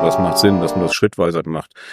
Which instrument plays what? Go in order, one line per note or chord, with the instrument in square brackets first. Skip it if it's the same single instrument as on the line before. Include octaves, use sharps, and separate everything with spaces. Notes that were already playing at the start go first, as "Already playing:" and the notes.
Already playing: [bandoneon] C#3 F#3 C#4 G4 [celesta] E5
[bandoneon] D3 G3 A#3 D4